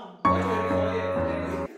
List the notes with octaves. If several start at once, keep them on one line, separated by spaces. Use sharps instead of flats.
F#2 C#6
F#2
E2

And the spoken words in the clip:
我觉得你可以，真的。